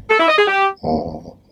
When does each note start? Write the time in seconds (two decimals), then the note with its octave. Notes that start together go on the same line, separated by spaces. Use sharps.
0.10 A4
0.19 E4
0.28 D#5
0.37 G#4
0.46 G4